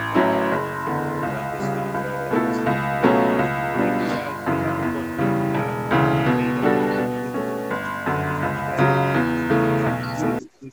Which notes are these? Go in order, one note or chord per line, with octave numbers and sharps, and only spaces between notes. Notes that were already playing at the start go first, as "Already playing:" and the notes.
Already playing: A1
A2 F#3 C#4 E4
F#1
E2 D3
C#2
C#3 G3
C#2
B2 A3 E4 A4
C#2
B2 F#3 A3 C#4
C#2
B2 G3 D4
G1
F#2 C#3 E3
E2
C#3 E3 G3
E1
D2 C#3 E3
B2
G3 D4 F#4 A4
B2
A3 C#4
G1
F#2 D3
C#2
C#3 F#3
E2
C#3 E3 A3
B1
B2 A3